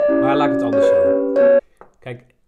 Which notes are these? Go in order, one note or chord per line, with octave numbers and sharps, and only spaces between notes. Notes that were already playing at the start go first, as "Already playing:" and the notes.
Already playing: D5
C#4 E4 G4
C#4 F#4
A#3 D4 G4 C#5
B4
B4
C#4 G4
B3 D4 F#4 C#5